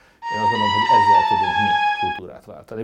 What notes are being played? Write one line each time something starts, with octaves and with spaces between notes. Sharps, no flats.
A#5
B5
A#5
A5
G#5